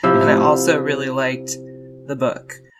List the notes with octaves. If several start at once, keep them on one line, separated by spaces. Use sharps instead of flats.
C3 F3 E4